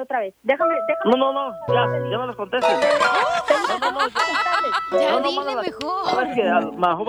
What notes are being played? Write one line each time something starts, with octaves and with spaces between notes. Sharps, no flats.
E5 E6
B2 B4 C#5
B4 E5 A#5 D#6
D4 D5 B5
B4 F#5 C6 D6 F6
E5 B5
F#4 C#5 E5
F#5
A3 C#4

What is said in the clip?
otra vez. Déjame, déjame. No, no, no, ya, ya no los contestes. No, no, no. Ya no, no, dile mándala. mejor. No, es que a lo mejor